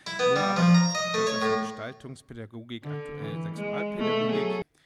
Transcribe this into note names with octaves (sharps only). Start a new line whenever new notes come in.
E4
B3
G3
F3
A#5
D#5
A3
C#5
A2
D3
E3
G#3
B2 A3
F#3 G#4 A4